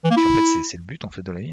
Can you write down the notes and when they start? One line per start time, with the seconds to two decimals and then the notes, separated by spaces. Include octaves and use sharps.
0.04 E3
0.10 A#3
0.17 E4